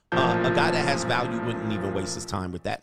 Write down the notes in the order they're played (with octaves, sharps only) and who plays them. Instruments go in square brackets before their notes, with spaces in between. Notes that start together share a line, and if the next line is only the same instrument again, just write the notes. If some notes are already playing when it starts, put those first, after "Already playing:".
[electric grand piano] A1 A#2 F3 A5 G6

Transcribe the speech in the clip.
Uh, a guy that has value wouldn't even waste his time with that.